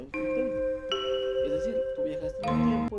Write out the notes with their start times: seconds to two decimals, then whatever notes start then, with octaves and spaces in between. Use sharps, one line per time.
0.14 D#4 C5
0.92 G4
2.44 D#2 F5 C6